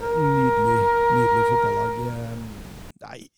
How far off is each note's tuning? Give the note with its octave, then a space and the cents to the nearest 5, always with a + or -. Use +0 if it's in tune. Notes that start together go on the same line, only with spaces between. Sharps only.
A#4 +15